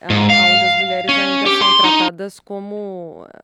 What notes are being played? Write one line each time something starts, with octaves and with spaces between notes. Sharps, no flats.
G#2
F5
C#4
G4
C6
D#4